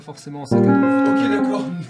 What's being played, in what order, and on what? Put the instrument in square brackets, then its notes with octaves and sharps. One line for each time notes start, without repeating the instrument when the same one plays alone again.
[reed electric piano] A#2 G3 F4
[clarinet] C#4
[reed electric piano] C5
C4